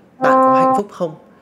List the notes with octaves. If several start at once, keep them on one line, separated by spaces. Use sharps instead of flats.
C4